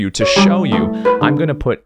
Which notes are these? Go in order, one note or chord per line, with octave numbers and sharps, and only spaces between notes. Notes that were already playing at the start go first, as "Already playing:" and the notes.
C#5
G3
A3
B4
D3